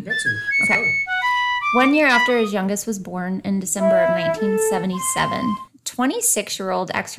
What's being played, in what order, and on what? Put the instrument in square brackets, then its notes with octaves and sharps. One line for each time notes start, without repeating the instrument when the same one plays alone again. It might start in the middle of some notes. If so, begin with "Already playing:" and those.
[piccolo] A6
G#6
C#7
C#7
F#5
B5
D6
E7
B5
D#6
[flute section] E4
A4
C6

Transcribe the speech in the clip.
Got to. Let's Okay. go. One year after his youngest was born in December of 1977, 26 year old x